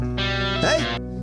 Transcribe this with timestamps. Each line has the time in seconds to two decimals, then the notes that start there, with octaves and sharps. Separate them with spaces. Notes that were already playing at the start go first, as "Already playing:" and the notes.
0.18 G3
0.56 E5
0.78 A#2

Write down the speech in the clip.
Hey?